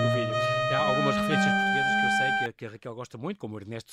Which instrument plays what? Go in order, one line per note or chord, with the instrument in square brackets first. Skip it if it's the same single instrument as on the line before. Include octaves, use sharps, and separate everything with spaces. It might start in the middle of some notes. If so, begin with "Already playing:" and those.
Already playing: [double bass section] A#2 [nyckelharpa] D#5
[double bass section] C3 [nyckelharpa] D#5
[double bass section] G#3
[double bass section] G3 [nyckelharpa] G5
[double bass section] G#3